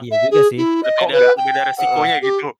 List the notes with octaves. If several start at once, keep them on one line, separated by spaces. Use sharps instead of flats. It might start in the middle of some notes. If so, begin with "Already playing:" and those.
E5
G#4
E4
D#5
B4
G5
F#5
G4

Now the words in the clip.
Iya juga sih. Lebih Kok ada nggak- lebih ada resikonya gitu.